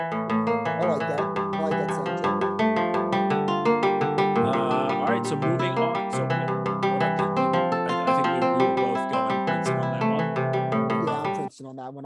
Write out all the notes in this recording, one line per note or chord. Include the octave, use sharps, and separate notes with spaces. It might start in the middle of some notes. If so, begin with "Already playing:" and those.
Already playing: E3
A2
A2
A#3
E3
A2
E3
G2
G2
G3
E3
G2
F3
G2
G2
A3
F3
G2
G3
D3
F4
A#3
G3
D3
G3
A#2
A#2
D4
G3
A#2
G3
C3
E4
A#3
G3
C3
E3
G2
G2
G3
E3
G2
C4
F3
A4
F4
C4
F3
C4
G3
G3
E4
C4
G3
E3
C3
E4
A3
E3
C3
G3
A2
A2
D4
G3